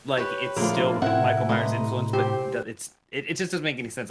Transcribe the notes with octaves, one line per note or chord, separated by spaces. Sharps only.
G4 B4 C#5
A#2 D3 F3 A3 A#3 F4 G#4
A2 C3 C4 E4 A#4 E5 F#5
A3 B4 D#5 A#5 C6
G4 C5